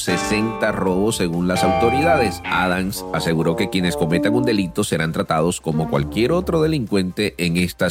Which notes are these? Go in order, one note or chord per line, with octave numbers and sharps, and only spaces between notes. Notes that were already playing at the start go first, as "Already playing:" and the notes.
G3 A3 D4
F2 E3 G5
F#2
F#2
A#2
D3
D4
A#3
D2